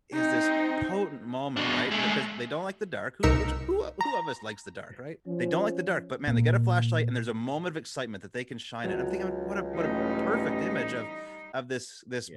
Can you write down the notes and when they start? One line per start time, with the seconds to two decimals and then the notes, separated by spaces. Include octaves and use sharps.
0.14 C4 D#4
1.56 B2 D4
1.91 G#3 A3
3.23 C2 D#4 A#4 E6 B6 C#7
4.01 A#5
5.27 F3 C#4
6.27 A#2
8.84 C#2 F#3
9.75 A1 G3 D#4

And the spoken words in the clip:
is this potent moment, right? Because they don't like the dark. Who which who who of us likes the dark, right? They don't like the dark, but man, they get a flashlight and there's a moment of excitement that they can shine it. I'm thinking, what a what a perfect image of of this this yeah.